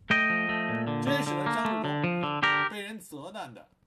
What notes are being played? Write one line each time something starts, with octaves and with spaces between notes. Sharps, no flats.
A3 D#5 G5
F3
A3
A#2
D3
D3
D3
A#3
A3
D3
F3
D3
D3 G4 A#4